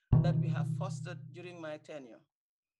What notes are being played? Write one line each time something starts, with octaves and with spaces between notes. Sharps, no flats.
B2 D#3 E3